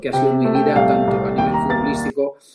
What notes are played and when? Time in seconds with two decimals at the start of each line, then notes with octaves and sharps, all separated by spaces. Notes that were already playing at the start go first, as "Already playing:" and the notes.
0.13 C3 G5
0.44 A3
0.55 G5
0.75 C2 F5
1.07 C2
1.38 D#2 G5
1.54 A#5
1.69 A#3 A6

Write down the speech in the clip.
que ha sido mi vida, tanto a nivel futbolístico